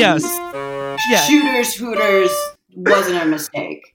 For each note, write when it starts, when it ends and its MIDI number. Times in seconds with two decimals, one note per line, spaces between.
0.22 0.47 65
0.53 0.93 49
0.98 1.65 81
1.96 2.44 74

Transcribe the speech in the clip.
Yes. Yeah. Shooters, Hooters wasn't a mistake.